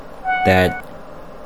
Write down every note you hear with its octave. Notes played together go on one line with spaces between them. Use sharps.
F#5